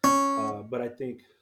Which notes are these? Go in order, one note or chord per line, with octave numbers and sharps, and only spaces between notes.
C#4